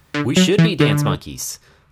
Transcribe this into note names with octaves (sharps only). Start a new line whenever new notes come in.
D3
F#3
E3
D3